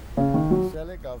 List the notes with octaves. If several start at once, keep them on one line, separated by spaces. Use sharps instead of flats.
C#3
D#3
F#3